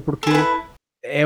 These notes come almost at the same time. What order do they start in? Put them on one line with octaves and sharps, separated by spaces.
A4 G#4 B4 E4